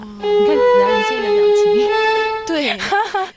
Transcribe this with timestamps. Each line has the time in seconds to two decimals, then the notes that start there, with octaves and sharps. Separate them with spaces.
0.21 G#4
0.55 B4
0.88 A4
1.21 G#4
1.88 A4